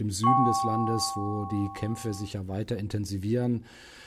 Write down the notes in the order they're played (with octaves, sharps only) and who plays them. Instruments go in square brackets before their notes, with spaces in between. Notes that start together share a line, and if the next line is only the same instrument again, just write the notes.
[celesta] G5 C#6